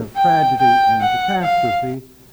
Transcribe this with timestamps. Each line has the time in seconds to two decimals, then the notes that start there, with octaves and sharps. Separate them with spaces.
0.16 G5
0.59 G5
1.01 F#5
1.43 F5